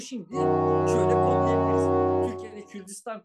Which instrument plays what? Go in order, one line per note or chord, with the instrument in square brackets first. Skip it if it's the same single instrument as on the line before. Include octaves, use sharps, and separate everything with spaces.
[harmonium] F#2 D#3 F#3 F#4